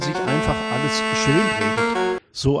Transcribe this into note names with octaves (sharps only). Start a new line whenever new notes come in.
F3
F#3
A3
A3
A#3
F#3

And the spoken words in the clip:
sich einfach alles schönredet. So